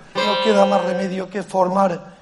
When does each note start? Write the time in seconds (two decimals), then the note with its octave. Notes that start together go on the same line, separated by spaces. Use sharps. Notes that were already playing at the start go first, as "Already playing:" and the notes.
0.15 G3 C5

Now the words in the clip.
No queda más remedio que formar